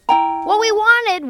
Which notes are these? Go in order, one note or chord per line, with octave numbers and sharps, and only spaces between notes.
E4 G5 A#5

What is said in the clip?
What we wanted